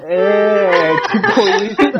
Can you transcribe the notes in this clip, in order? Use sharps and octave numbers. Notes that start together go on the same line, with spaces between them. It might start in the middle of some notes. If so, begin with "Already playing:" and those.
G4 A4
B4 C6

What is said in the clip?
É, tipo isso.